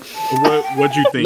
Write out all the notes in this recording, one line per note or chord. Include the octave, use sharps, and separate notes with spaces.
A5
F#5
G5
G#5
G#5